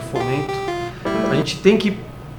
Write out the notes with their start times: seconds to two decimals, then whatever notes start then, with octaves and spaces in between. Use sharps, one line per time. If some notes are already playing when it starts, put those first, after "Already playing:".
Already playing: E4
0.16 F4
0.20 G4
0.49 G4
0.68 F4
1.05 G3 E4
1.15 A3
1.24 G3